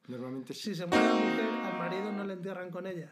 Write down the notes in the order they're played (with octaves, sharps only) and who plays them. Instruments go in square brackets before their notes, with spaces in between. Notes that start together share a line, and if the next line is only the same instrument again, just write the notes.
[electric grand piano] A#3 C4 D#4 F#4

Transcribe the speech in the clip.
Normalmente sí. Si se muere la mujer, al marido no le entierran con ella.